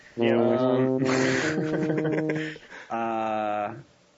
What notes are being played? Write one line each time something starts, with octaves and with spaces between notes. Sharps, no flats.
A#2
C3
C3
D#3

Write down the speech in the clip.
Yeah. Um, uh,